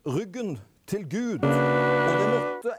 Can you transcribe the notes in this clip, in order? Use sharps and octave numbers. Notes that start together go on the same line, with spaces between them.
C#3 A#3 D4 F#4 B4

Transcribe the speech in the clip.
ryggen til Gud, og det måtte